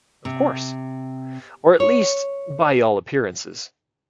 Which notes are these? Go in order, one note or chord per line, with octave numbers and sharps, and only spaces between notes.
C3
C#5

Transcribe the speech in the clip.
Of course. Or at least by all appearances.